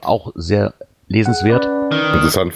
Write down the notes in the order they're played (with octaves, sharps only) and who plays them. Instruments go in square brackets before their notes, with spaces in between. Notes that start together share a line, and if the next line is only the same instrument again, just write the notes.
[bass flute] G#4 [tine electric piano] F#5
[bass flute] C#4 [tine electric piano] B4 D5
[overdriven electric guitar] D#3